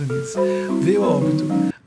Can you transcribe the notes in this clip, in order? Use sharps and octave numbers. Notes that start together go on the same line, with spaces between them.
A4
G3 F#4 C5 B5
G3 C4 E4 C6
F#3 B3 B4 C#5
D3 D#3 D#4
F#3 G#3 C#4 D#4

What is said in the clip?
Unidos, veio a óbito,